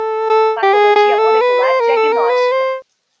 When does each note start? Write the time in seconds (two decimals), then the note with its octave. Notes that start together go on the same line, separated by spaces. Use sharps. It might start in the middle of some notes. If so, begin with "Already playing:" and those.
Already playing: A4
0.30 A4
0.63 G4
0.73 G#4
0.96 G#4
1.18 A4
1.41 B4
1.63 C5
1.80 A#4
1.97 A4
2.12 A#4
2.30 B4
2.52 C5